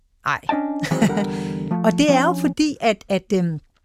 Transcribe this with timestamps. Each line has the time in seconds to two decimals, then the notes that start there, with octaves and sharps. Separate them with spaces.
0.49 C#4 D4 D#5 G5 A5
0.91 D#3 E3 F#3 G#3 C4
1.08 E2 D3 G3 A#4 F#5
1.71 F3 A3
2.08 F3 C#4 D4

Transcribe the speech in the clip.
ej. og det er jo fordi, at, at øh,